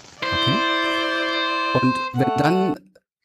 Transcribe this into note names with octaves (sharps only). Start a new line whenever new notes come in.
E4 C5 D5
A3 F#5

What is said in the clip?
Okay. Und wenn dann